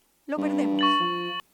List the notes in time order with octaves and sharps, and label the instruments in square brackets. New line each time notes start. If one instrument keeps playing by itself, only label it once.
[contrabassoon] G2
[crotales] C#6 A6 F#7
[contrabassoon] F3